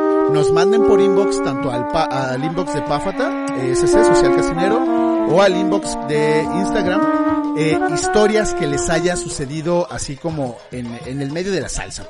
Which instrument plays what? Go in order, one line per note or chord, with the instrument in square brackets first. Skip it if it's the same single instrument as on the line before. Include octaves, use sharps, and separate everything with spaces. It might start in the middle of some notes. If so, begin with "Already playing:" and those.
Already playing: [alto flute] D#4 [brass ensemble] G4
[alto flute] C#4
D4
B3
C4
C#4
D4
C#4
[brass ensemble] F4
[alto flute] D4
C#4
[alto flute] C4 [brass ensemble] E4
[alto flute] A#3
A3
[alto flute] A#3 [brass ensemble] D#4
[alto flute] A#3 [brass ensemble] D4
[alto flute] A3 [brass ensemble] D4
[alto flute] A#3
D#4
F4
F#4
F4
F#4
F4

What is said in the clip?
nos manden por inbox tanto al, pa- al inbox de Pafata, eh, SC, Social Casinero, o al inbox de Instagram, eh, historias que les haya sucedido así como en, en el medio de la salsa,